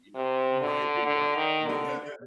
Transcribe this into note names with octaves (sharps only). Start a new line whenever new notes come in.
C3
D3
D3
D#3
D3